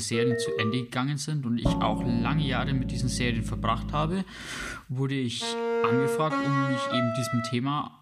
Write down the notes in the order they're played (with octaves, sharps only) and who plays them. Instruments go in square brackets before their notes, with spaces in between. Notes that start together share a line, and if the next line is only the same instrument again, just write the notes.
[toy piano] A#4
E5
G4
D6
[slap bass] G#1 F3 F#3 C#4
[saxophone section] A#3
C#4
E5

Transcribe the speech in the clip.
Serien zu Ende gegangen sind und ich auch lange Jahre mit diesen Serien verbracht habe, wurde ich angefragt, um mich eben diesem Thema